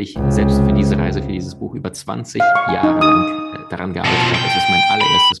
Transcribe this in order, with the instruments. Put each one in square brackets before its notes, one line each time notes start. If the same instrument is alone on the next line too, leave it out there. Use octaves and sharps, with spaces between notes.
[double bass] C#2 C3
[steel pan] F5
C#6
G#5
D#4
D#6
[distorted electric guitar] B2 F3
G5
B5